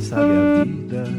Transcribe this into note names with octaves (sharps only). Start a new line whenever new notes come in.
D4